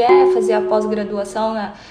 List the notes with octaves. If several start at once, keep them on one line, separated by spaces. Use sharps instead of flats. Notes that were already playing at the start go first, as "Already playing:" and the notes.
F#4